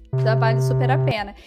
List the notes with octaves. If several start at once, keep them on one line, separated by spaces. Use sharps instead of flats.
C3